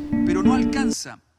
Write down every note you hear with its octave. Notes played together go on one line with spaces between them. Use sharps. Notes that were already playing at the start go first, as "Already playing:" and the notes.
Already playing: D4
A#3 D4
A#3 A4